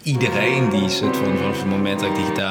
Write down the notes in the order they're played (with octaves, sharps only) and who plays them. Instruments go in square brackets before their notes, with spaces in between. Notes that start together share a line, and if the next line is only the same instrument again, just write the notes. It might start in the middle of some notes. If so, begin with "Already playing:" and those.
[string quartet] C3 F3 A#3 [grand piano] F#4
[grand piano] F#4
C#4
[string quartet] C#3 E3 G3 B3 [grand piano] C4
[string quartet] D#3 G3 A#3 D#4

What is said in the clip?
iedereen die zit van vanaf het moment dat ik die gitaar